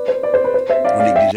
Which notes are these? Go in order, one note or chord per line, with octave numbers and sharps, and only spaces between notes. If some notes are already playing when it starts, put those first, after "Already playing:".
Already playing: B4 D5
C5
B4 D5
C5
B4
C5
C5 E5
D5 F5
D5 F5
E5 G5